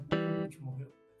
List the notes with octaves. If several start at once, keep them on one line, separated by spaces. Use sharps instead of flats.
E3 G3